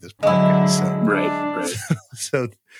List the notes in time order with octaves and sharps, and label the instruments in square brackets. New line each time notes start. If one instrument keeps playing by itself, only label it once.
[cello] D3 F#3 [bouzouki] G#3 E4
[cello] D4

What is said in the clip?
this podcast. So right, right. So, so